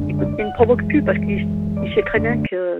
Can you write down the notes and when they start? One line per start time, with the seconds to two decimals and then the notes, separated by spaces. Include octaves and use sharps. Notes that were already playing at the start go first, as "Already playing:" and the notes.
Already playing: F#2 D3 G#3 D4
0.19 D5
0.39 F#5
0.58 F#2 E3 G#3
1.77 D5
2.16 F#2 D3 A3 D4